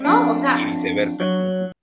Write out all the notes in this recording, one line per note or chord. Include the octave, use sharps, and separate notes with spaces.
F2 D4
F#3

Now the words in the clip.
¿no? O sea... Y viceversa.